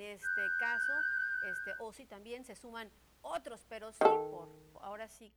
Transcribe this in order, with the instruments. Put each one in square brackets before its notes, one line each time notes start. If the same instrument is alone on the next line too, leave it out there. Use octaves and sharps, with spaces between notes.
[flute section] F#6 G6
[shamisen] D#3 A4